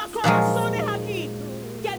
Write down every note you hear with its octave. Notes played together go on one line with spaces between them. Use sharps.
A#2 F3 F#3 G#3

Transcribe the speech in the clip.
a corazones aquí que